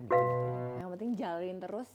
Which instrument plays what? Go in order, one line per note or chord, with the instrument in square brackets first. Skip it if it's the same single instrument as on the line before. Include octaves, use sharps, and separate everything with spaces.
[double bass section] B2 [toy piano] F#4 B4 F5